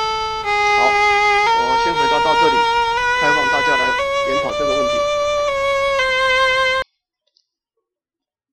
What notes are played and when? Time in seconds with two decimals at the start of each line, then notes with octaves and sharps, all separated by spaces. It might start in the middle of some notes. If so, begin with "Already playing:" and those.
Already playing: A4
0.45 G#4
1.46 A#4
1.96 A#4
2.97 B4
3.98 C#5
4.49 D5
5.48 C#5
5.99 C5